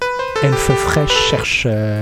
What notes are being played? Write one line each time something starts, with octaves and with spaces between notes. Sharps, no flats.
B4
C5
A4
G4
G4
B4
A4